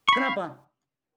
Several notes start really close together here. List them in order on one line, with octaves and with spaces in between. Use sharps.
C#6 B5 F5